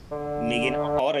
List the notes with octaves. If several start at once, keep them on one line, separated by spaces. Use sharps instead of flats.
D3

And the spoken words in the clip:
még én arra